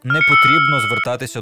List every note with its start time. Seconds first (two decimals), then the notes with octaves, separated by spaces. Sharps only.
0.10 F6
0.21 C#7
0.32 E6